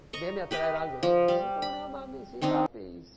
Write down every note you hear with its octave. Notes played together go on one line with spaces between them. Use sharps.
D#5 A#5 C#6
G4 B4 D#5
F3
G3
B5
D#3 C4 D4 D#4